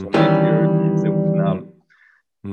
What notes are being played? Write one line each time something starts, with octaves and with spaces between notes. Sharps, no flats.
E2 D#3 E3 G3 C#4